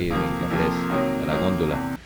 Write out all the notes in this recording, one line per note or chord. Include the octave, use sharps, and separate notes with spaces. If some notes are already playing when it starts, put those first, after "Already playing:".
F2 C3 F3 A#3
F2 C3 F3 A#3
C3 D#3 F#3 A#3 D#4
C3 D#3 F#3 A#3 D#4
E2 C3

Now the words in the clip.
Sí, 23, para góndola.